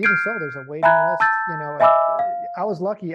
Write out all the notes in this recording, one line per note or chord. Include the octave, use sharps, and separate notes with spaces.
F6 G6 G#6 C7 D7
E5 G#5 A#5 B5 F#6 G#6
A5 E6 G6 A6
D#5 E5 G#5 B5 D6 E6
F5